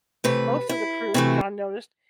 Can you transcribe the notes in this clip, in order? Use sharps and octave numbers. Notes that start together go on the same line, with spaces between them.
C3 E3 A3 B4
E4
C3 E3 A3 F#4